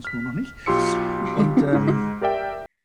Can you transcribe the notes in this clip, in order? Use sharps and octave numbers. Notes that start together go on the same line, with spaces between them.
F6 B6
B1 F4 G4 C6 E6 C#7
G#2 G#3
G4 A#4 D5 E5 G5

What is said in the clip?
es nur noch nicht. Und ähm,